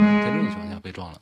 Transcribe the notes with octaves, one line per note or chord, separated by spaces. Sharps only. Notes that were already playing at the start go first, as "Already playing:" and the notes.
Already playing: G#3